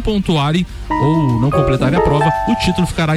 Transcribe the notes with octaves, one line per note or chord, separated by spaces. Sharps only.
D2 D#4 A#5 B5
F4 G4 C#5 D#5 D#6
G3 B3 D4
F4 G#4 A4 D#5 A#5
E5 G5 A5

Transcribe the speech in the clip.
pontuarem ou não completarem a prova, o título ficará